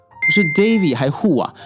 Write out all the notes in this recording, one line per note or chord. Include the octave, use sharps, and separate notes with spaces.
C7